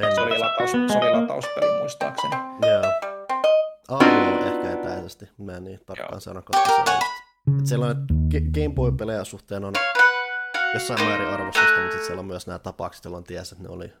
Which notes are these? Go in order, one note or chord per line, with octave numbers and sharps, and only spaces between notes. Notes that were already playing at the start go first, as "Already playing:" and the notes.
D#5
B4
E5
E5
F#4
B3
G#3
D#5
A#3
D5
D5
C4
B5
C4
D#5
E5
G3
C4
D#5
B3 C4 D4 D#4 F4 F#4
G4 C#5
G4 A#4
C#5 F#5 G#5
B5
C#3
D#2
C2
C#5 F5
B4 F#5
F#4 F5 F#5
A#3 D#4 C5
A3 G#5 A#5 F#6